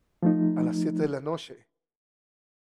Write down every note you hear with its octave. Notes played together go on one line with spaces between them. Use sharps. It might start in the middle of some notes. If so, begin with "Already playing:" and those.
F3 A3 D#4